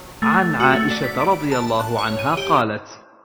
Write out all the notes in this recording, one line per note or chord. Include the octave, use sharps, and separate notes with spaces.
A3
F#4
A3
D5
B6
D7
A5
F#6
C#5
D#7
G4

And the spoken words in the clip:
عن عائشة رضي الله عنها قالت